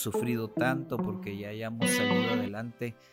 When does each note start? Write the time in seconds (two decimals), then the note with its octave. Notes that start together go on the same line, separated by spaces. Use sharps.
0.14 A3
0.57 E3
0.99 F#3
1.82 F#3 B3
2.11 F#3